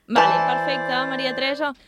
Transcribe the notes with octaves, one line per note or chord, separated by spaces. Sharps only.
E3 C5 D5 A5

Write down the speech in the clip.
Vale, perfecte, Maria Teresa.